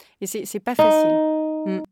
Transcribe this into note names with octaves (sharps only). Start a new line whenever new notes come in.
D#4